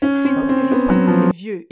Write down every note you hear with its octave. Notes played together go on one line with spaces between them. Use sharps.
C#4
C4
C4
B3
F#3
F3